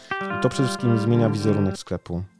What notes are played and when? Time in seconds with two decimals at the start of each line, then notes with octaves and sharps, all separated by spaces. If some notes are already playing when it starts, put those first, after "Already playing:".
0.11 G4
0.21 G3
0.30 F4
0.50 G3
0.79 G3
1.08 D3
1.37 G3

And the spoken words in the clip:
I to przede wszystkim zmienia wizerunek sklepu.